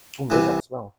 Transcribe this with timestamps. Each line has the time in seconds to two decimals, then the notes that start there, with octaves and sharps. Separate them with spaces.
0.30 C2 C3 E3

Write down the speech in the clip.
boom, there's that smell.